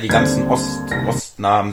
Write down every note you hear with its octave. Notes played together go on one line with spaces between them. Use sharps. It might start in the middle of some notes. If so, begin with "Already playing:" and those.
D#2 D3 G3 C4 G#6
C2 C3 D#3 A#3 A#6